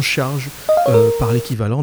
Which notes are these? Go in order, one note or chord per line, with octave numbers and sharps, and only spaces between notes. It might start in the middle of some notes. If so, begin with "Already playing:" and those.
D#5
F5
C#5
A#4